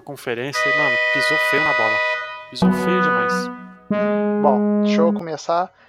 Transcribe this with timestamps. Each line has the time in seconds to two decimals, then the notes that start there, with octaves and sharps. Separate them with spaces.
0.54 B4 D#5
2.62 F#3 B3
3.91 G#3